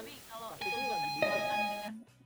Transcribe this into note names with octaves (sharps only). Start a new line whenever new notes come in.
G#5
D#5